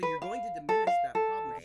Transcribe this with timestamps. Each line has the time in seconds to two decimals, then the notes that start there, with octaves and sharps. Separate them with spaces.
0.03 B4
0.22 F5
0.69 A4
0.87 F5
1.15 A4